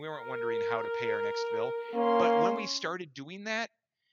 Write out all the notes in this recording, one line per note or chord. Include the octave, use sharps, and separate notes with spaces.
A#4
A#3 C#4 C6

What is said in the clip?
We weren't wondering how to pay our next bill. But when we started doing that,